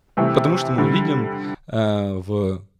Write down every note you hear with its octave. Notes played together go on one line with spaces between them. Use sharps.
C3 E3 A3
D3 G3